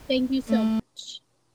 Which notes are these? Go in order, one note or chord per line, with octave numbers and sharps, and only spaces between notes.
A3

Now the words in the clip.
Thank you so much.